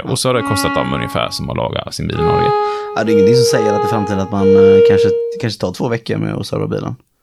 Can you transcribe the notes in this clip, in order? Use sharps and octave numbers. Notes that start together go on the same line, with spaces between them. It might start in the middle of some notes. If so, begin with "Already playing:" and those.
C#4
G#4
A#4
G#4
A#4